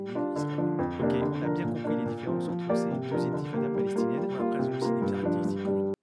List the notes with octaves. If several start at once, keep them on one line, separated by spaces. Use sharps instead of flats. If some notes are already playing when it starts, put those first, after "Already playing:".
Already playing: G3
D4 F4 D5
D3
F3 D4
F2
C3 A#3 D4
D3
F3 D4 A#4
A#2
A#3 D4
A#2
F3 C4 A#4
F3
A#3 G4 D5
C3
F3 D4 A#4
D3
A#3 G4
G3
A#3 F4
G3
A#3 F4
C3
A#3 F4 A#4
G2
F3 D4
G2
G3 D4